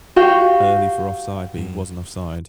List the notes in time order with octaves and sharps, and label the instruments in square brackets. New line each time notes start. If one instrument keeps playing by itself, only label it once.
[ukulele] F#4 G4 F5